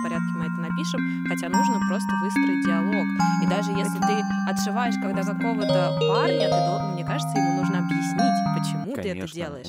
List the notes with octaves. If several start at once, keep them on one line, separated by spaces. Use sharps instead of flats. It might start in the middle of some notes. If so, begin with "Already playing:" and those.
Already playing: A#3 C6
F3
F3
F3
C4
C4
G3 A#5
G3
G3
C#4
G3
C#4
F3 G#5
F3
F3
G3 G5
G3
G3
C4
F3
C4
D#5
D#3 C#5
D#3 A#4
C5
C4 C#5
D#5
D#3 F5
D#3
D#3
C#4 G5
F3
C#4
G3 F5
D#3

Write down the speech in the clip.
порядке мы это напишем, хотя нужно просто выстроить диалог. И ну, даже если ты отшиваешь, когда какого-то парня, ты мне кажется, ему нужно объяснить, почему Конечно, ты это делаешь.